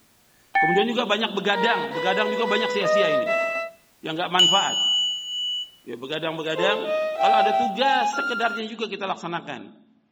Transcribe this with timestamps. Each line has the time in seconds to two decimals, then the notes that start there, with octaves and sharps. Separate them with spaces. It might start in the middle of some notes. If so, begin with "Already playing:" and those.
0.55 G5 A6 C#7
1.54 A#4
1.92 B4
2.44 B4
2.83 D#5
3.27 E5
4.39 F#7
6.56 A4 C5
6.86 D#5
7.18 E5 G5
7.81 G#5
8.15 F6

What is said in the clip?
Kemudian juga banyak begadang, begadang juga banyak sia-sia ini. Yang enggak manfaat. Ya begadang-begadang, kalau ada tugas sekedarnya juga kita laksanakan.